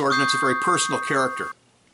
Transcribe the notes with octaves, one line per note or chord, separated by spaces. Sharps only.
C#6 D#6 G6 C7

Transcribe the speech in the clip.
ordinance a very personal character.